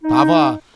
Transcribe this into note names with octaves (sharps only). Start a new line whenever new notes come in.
D#4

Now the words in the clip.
Tava